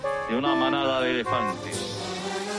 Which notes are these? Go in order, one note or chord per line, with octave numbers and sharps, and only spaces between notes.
G#4 C#5 D5
E4 D5 A5
F6 F#6
F#4 C5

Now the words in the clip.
de una manada de elefantes.